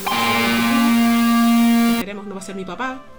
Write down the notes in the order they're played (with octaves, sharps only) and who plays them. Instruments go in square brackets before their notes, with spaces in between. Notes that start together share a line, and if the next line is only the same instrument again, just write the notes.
[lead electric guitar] A#3 C6